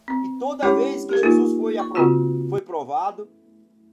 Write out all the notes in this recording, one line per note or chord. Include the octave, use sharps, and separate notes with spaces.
C4
G#3 C#4 D4 E4 G4 C#5
G4 A#4
A#3 D#4 F4
C#6
C#3 C4 F4 F#4